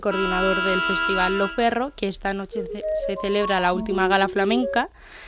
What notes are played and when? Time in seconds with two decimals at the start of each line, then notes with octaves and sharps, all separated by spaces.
0.12 E4 F6
2.52 A#4
2.69 G#4
2.81 D#5
3.01 C#5
3.16 C6
3.41 C#6
3.55 A#5
3.73 A3
3.88 F#4
4.21 F#4
4.34 G4
4.61 C#5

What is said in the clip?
coordinador del Festival Lo Ferro, que esta noche se celebra la última gala flamenca